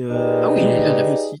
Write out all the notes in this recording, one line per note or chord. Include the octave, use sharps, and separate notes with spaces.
D#4 G4 G#4 B4 D5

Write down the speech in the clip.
euh, Ah oui, Bio il en a fait- aussi,